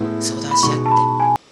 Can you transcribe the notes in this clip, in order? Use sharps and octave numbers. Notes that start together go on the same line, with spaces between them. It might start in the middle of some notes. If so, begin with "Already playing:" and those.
Already playing: A2 G#3 B3 E4
B5
B2 G#3 D#4 F#4 C#6
A5
B5
G#5